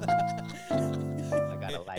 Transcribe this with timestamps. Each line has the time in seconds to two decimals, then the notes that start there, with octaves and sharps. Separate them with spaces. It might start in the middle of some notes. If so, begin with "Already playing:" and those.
Already playing: A2 E3 A3 E4
0.08 F5
0.70 G2 D3 A3 C4 F4 E5
1.32 D5